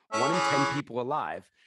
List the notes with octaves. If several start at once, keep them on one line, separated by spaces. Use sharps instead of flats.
A3 C#4 E5
E3 C#4 G#4